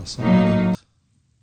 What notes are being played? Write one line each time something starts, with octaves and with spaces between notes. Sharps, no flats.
A2 F#3 A#3 D#4